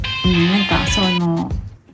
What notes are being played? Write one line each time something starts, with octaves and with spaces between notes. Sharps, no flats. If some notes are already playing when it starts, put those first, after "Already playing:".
C5
E2
F4
C#4
B4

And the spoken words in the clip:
うん、なんかその